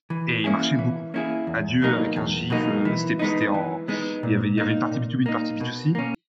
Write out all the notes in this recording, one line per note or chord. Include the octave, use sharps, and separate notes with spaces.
E3
A#3 C#4 E4 G#4
E3
A#3 C#4 E4 G#4
E2
B2 F#3 A#3 D#4
E2
B2 F#3 A#3 D#4
E3
G#3 B3 D#4
E3
G#3 B3 D#4
A#2
A#3 D#4
A#2
A#3 D#4
B2
A#3 C#4